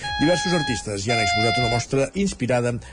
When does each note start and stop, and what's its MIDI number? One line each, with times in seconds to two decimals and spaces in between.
0.04 0.77 80
1.09 1.78 77